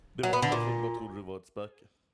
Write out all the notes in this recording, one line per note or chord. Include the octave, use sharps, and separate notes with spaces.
F#3
B3
D3
A#2